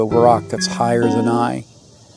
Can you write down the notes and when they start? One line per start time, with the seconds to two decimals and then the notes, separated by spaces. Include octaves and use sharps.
0.11 G2 D#3 F3 E4 G4 E6
0.57 F#3 G#6
1.02 B3 C#4 A4 F#5 A#5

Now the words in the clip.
a rock that's higher than I.